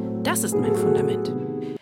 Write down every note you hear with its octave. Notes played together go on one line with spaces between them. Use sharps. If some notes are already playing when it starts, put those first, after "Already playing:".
Already playing: A2 F#3 A3 C4
A2 F#3 B3 G#4
A4
F#4 G#4
C3 D#3 G#3 B3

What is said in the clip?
das ist mein Fundament.